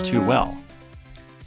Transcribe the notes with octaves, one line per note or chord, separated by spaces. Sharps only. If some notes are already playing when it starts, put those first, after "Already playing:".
Already playing: F#3
C#4